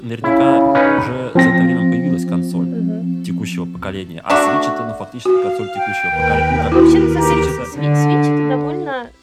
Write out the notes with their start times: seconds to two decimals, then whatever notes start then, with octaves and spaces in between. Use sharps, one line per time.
0.24 C#3 E4
0.75 C#4 D#4 B4
1.35 F3 C4 A#6
4.30 A3 D4 F#4
5.25 F#4 F5
5.75 G5
6.09 D#2 A#4 B4
6.72 E4 F#4
7.16 G4 A#5
7.76 D3